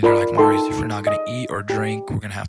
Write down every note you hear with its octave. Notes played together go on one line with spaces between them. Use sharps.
F4 A#4 D5 B5
D#4 A4 G5 C6
D#5
G4